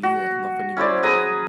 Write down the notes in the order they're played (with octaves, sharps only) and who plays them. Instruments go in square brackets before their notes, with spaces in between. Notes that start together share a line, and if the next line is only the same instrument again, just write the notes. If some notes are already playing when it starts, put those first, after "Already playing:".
[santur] F#4
C#4 E4 C5 D5
G#4 B4 A#5 D#6